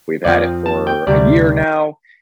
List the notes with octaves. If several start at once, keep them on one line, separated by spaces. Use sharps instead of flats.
F2 F3 C4 D5
A5
G5
D2 C3 G3 D5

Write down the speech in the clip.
We've had it for a year now.